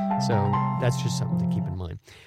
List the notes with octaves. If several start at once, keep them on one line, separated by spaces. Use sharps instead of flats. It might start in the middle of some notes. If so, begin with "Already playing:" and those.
Already playing: G3 E5 G5
F5 A5
C3
G5 A#5
C3 A#5
A5 C6
F3
F3
F3
D3